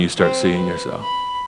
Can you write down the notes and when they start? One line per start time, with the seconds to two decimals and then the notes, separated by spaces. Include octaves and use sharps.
0.18 C4 C5
0.53 B4
1.01 B5